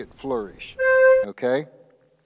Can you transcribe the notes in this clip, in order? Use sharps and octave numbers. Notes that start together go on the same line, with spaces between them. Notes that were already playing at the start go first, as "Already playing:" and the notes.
C5